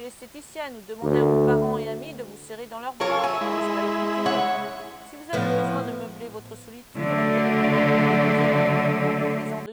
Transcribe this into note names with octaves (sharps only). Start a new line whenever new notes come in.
D2
F#3 F4 A4 A#4 C#5
E5 G#5
G#3 E4
C#5 F#5
A2 F3 B3
D3 F#3 A3